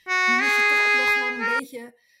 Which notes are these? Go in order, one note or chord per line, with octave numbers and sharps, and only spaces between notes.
F#4
G#4
A#4